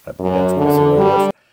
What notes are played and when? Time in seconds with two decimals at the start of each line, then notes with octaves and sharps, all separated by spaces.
0.19 F#2
0.57 D3
0.97 G3